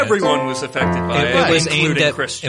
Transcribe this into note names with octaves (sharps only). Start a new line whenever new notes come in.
C4 E5 A5
F2 E5